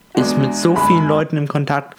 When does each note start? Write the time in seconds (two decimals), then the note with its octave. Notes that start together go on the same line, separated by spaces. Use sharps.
0.15 E2 B2 G#3 D4 F#4
0.75 F#2 D3 G#3 B5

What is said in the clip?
ist mit so vielen Leuten im Kontakt.